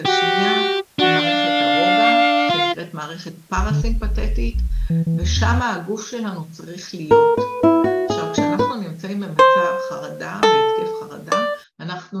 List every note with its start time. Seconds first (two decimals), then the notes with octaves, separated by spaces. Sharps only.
0.05 F#4 G4
0.99 D4 F#4
1.23 F5
2.50 F4
3.57 B1
3.70 D3
3.83 E1
4.03 G#1
4.21 F1
4.54 A#1
4.69 E1
4.90 E3
5.06 E3
5.22 D#2
5.36 F2
7.11 A#4
7.37 B4
7.63 E4
7.84 F#4
8.10 G#4
8.38 D4
8.59 B4
9.39 C5
10.43 A4
11.32 D5